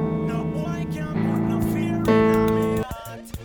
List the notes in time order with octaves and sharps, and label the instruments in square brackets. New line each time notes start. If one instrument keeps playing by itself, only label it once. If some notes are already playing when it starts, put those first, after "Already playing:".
Already playing: [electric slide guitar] E2 D#3 G3 [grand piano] A3
[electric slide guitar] A2 E3 G3
[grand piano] A3